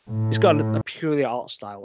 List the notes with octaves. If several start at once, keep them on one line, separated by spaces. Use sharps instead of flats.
A2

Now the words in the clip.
it's got a, a purely art style.